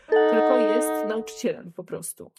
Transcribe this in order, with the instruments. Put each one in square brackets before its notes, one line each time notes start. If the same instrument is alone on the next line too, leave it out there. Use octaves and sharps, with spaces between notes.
[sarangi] D#4 [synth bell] A4 F#5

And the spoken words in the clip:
tylko jest nauczycielem po prostu.